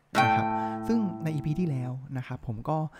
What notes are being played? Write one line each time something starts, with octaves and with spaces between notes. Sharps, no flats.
A2 A3 G5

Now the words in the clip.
นะครับ ซึ่งใน EP ที่แล้วนะครับผมก็